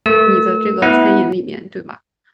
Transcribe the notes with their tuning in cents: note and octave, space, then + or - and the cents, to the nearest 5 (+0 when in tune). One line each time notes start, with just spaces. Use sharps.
A3 +0 A#4 +40 E6 -35
B3 +0 E4 -25 F#5 +0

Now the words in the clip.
你的这个餐饮里面，对吧？